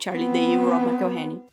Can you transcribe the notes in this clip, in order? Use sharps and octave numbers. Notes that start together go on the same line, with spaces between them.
B3 C4